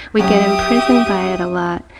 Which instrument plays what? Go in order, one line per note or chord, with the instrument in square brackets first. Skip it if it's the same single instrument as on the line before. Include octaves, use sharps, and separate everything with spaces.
[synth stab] F#3 C#4 [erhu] G4 [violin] E5 D#6